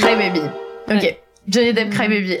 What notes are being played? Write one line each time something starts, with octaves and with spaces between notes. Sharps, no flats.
G4 A#4 E5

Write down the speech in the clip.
Cry Baby. Ok. Ouais. Johnny Depp, Cry Baby.